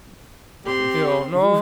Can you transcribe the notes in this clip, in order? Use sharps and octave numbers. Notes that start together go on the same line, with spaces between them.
C4 G4 C6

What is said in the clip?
nevím. Jo, No.